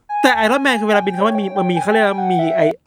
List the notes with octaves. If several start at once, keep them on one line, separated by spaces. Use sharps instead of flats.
G#5
G5
G5
C#5
G5
G5
G#5
G5
F#5
E5